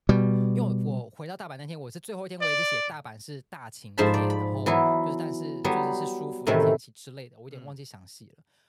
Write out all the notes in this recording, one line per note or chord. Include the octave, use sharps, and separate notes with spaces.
B2 G3
D5
G#2 F3 C5 A5 B5
D5
B5
E3 F#3 B3 E4
F#3 G3 B3
A2 C3 D#3 E3